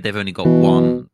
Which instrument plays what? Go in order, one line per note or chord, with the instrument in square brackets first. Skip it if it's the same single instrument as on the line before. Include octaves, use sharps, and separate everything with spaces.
[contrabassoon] B2 [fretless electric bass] E3